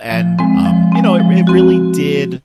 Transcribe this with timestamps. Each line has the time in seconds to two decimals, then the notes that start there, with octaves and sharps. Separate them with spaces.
0.10 F3
0.39 G#3 C4
0.65 F3
0.92 G#3 C4
1.20 F3
1.47 C4 F#4